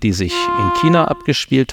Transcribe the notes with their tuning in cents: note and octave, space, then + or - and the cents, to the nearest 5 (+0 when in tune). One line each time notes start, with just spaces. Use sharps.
F4 +0